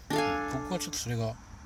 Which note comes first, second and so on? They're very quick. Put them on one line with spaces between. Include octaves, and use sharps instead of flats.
D4 A4 F5 G#5